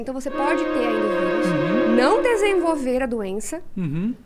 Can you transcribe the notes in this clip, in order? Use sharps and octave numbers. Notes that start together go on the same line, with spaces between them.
D#4 F4 C5 C#5